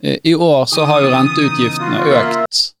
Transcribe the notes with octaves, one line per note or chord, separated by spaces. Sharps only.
D#3 G4 D#6
C#3 E3 B3
D#4
F4 F#4
A#3 E5